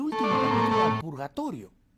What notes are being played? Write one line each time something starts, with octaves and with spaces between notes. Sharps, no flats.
A3
D4
A2 C4
A3 A#3
A2 A3